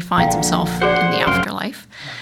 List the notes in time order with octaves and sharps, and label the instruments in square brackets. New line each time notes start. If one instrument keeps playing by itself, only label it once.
[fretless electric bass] A#1 D3 [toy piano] F5 G5 A#5
[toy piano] F#4 G#4 D5 [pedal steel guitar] C5 F#5
[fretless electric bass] F1 F#2 [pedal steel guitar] F5 G5 C6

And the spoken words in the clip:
finds himself in the afterlife.